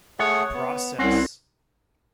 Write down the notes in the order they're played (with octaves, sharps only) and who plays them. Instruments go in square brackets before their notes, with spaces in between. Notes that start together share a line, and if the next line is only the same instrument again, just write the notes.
[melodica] A3 G#4 F#5 [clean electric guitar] C#5
[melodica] B3
[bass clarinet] C2 [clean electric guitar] C4 E4 [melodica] C#4 F#5